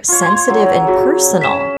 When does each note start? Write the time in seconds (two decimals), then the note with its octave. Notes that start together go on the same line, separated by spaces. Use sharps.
0.08 F4 C#5
0.23 C6 G#6
0.49 C#3 F#3
0.87 F#4 G#4
1.41 C#4 B6 E7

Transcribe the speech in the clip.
sensitive and personal.